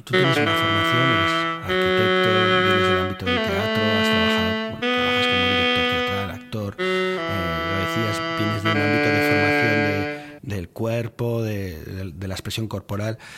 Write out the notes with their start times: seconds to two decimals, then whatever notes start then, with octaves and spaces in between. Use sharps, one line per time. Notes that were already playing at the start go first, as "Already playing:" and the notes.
0.13 F#3
0.24 E3
0.35 D3
0.46 E3
1.69 F#3
3.26 B3
3.37 A3
3.49 G3
3.60 A3
4.82 B3
6.79 F#3
7.17 E3
8.65 E3
8.74 D3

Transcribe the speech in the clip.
Tú tienes una formación, eres arquitecto, vienes del ámbito del teatro, has trabajado, bueno, trabajas como director teatral, actor, eh, lo decías, vienes de un ámbito de formación de, del cuerpo, de, la expresión corporal.